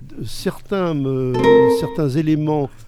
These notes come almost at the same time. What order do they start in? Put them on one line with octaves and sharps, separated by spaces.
A4 C4 A#4